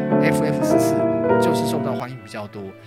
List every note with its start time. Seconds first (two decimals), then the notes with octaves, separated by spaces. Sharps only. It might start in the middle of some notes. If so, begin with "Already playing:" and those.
Already playing: D3 F#3 A3 C4
0.10 D3 F#3 A3 C4
0.61 D#4
0.70 A#2 G3 A#3 E4
0.99 E4
1.24 B4
1.29 A#2 G3 A#3 A#4